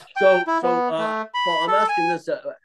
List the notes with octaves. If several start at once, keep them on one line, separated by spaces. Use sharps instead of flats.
G5
E4
B3
A3
B5
A4
G#5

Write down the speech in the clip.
So, so, uh, well, I'm asking this uh,